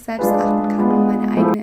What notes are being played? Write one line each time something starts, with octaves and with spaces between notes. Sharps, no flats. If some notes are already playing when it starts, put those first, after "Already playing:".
G#3 D4 F4 G#4 B4
G#3 B3 F4 G#4
F3 A3 E4 G#4 C5